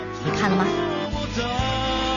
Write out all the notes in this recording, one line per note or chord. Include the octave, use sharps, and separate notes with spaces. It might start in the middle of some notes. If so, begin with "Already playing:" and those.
Already playing: G2 E3 F#4
G#2 D#3 G4
G#4
G4
F4
F4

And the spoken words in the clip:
你看了吗？